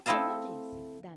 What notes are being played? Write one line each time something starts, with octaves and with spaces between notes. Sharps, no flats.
A3 C4 E4 D#5 F5 A5